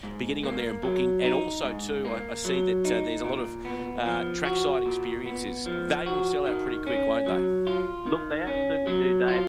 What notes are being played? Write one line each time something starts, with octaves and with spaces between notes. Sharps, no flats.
G#2
A#3
F#3
D#4
G#2
A#3
F#3
D#4
A#2
B3
F3
F#4
A#2
B3
F3
F#4
D#3
C#4
F#3
F4
D#3
C#4
F#3
F4